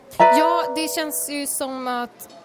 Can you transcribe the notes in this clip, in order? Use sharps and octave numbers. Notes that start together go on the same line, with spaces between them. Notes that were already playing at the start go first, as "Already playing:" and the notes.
B4 D5 E5 A#5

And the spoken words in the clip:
Ja, det känns ju som att...